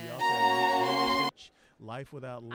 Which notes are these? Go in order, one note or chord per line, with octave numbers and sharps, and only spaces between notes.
A#3 C#4 F#4 A#5
C6